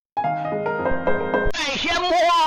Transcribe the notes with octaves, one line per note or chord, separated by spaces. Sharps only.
G#5
D#3 F5
D#5
G#3
A#4
F2
C5
G#3 C5
A#4
G#3 C5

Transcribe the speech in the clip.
戴贤魔